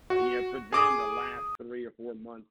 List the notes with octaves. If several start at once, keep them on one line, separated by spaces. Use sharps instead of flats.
F#4
G#4 D6 D#6